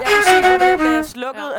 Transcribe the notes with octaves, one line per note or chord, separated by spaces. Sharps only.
G#4
F#4
F#4
F#4
D#4